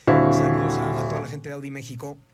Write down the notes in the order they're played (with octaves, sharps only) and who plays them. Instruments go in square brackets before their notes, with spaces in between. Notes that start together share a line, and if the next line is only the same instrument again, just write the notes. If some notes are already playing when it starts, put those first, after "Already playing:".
[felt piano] D#1 D3 C4 E4 F#4 F5